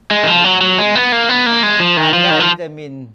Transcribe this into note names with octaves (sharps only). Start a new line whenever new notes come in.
G#3
D#3
F3
F#3
F#3
G#3
B3
A#3
B3
A#3
G#3
F3
D#3
F3
D#3
F3